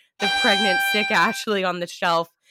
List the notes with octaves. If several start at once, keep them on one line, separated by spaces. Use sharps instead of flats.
G5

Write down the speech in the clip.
the pregnant, sick Ashley on the shelf